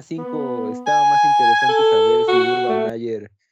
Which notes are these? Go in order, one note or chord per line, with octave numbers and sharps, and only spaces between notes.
B3
G#5
A4
F#4
A3